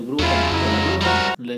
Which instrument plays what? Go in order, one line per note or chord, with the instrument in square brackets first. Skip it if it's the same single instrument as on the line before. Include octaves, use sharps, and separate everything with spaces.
[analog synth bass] E2 [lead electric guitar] C#3 F#3 [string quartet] E4 G#5 [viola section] F4
[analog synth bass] F2 [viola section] E4 [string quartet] D#5 A#5
[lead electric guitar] G3 A#4 [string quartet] E4 F#4 C5 [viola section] A#5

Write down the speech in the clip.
bruja o la bruja, le